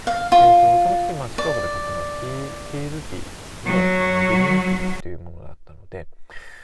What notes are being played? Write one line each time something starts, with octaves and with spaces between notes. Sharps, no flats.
F5
F4
D5
F#3